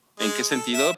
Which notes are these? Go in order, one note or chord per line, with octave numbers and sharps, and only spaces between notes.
G#3
A4
E5